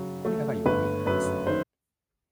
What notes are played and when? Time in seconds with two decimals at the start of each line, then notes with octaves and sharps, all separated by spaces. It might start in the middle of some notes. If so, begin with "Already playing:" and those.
Already playing: C#3 F#3
0.25 A3
0.66 G1 B4
1.06 F#2 B4
1.47 D#3 C5